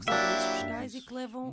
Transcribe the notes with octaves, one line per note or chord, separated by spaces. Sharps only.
F#3 A#3 D4 E4 G4 E5